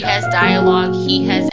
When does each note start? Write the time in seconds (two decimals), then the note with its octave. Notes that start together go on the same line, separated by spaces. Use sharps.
0.04 A#2 F#5
0.23 F5
0.42 F#3 A#3 G#4
0.61 F#4
0.81 A#2
1.06 C#4
1.19 F#3 A#3
1.33 D#4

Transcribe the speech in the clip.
Yeah. has dialogue, he has